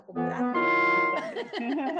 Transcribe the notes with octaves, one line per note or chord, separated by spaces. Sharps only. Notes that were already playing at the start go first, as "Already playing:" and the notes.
F2 E3 B3
B3
D#3 F#3 E4 F4 F5 C6